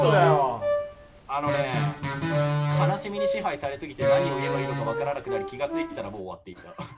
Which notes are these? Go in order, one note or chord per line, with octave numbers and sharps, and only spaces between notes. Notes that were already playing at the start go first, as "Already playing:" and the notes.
Already playing: D3
G4
D5
C#3 D5
D3
C#3
E3
D3 D5
C#5
C#5
C#3 C#5
B4
A#4
G4
E4